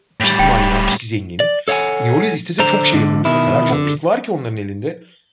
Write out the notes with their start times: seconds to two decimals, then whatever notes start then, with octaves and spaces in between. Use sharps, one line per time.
0.20 A2 G3
0.39 D1 G5
1.40 D5
1.68 A4 C#5 F5 F#5 G#5
2.59 D3 C5 A#5
2.93 G#2 D3
3.25 B2 D#3 E4
3.72 D3